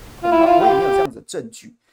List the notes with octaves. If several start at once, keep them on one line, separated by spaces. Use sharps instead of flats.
F4
E4
F4
G4